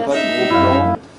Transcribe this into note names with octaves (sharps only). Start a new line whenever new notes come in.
D#4 E5
F#2 E4 F5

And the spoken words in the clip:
de gros plan.